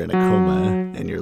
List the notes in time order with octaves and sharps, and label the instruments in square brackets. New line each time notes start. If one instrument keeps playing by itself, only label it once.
[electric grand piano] F#3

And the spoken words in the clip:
in a coma and your